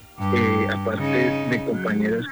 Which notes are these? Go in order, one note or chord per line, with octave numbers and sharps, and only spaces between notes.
G2 G4
C#3 D#4
F#3